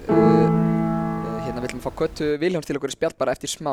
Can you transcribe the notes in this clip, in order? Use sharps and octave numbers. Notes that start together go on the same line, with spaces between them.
E3 A3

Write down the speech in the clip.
Uh, uh, Hérna viljum fá köttu Viljáns til okkur spjall bara eftir smá.